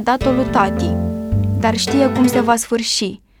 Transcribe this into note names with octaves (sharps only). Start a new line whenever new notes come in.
A#2 G3 A3
E2
F2
G2
F#2
G2 A3 B3
A#3
B3
G#3 A#3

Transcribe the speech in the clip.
dat-o lui tati. Dar știe cum se va sfârși,